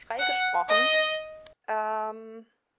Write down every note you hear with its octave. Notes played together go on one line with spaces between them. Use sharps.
F#5
D#5